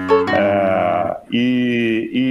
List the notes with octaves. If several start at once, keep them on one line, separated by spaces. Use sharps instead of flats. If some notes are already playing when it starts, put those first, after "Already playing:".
Already playing: F#2
A4 C#5
G#2 F#4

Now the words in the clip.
É, e,